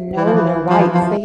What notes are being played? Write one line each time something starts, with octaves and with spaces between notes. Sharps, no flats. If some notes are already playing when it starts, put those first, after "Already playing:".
E3
F3
E3
F3
E3
F3